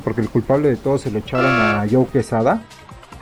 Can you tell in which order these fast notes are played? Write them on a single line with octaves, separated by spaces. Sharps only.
E5 F4 D5 C#5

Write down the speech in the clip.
porque el culpable de todo se lo echaron a Joe Quesada.